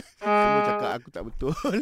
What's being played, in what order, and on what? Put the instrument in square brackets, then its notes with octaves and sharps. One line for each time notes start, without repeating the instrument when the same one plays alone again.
[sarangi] G#3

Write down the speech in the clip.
Semua cakap aku tak betul